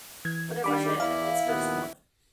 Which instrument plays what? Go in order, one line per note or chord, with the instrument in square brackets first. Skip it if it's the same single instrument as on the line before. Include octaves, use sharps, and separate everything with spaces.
[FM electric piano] E3 G#6
[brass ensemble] D#3 G3 [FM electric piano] D4 B5 D6 [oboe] D5
[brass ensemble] E2 [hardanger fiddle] E4 [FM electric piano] F5
[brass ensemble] D#2 A#2 [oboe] B3